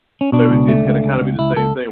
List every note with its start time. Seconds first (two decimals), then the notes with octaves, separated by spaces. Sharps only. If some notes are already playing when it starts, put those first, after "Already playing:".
0.21 C#4
0.32 B2 D4
0.50 C#2
0.68 A3
0.86 C#2
1.04 C#2
1.21 C#2
1.39 C#2 E4
1.57 C#2 A4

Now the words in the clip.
So it's it's going to kind of be the same thing.